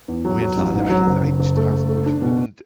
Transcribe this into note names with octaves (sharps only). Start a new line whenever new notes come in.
E2
F#3
F#3
A1
G#2
F#3
F#1
F#1
F#1
A3
A3
A3
D4
B2